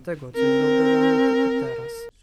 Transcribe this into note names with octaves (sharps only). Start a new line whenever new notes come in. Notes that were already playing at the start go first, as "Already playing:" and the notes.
C4 A#4